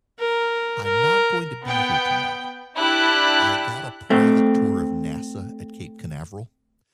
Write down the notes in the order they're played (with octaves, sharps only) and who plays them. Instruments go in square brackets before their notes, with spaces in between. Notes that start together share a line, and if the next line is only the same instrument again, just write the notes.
[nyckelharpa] A#4
A#4
[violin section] B3 G5
D4 E4 G4 F#6
[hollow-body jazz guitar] A3 C4